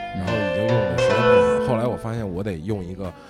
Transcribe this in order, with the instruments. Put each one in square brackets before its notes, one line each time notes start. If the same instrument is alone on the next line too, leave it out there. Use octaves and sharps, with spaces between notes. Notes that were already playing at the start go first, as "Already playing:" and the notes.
Already playing: [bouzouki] F4
D4 C5
B2
C5
A3 B4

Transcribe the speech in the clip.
然后已经用的时间太少。后来我发现我得用一个，